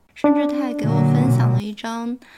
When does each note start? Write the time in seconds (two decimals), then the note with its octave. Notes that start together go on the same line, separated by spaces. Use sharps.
0.24 D4
0.84 A#2 D3 F#3
1.28 B2